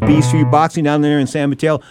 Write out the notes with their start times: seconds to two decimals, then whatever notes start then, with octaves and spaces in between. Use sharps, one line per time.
0.02 A2
0.07 G2
0.12 C#3
0.17 B2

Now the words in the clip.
B Street Boxing down there in San Mateo.